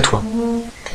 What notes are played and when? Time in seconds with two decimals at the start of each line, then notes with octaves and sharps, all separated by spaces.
0.20 A3
0.30 A#3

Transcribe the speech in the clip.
toi.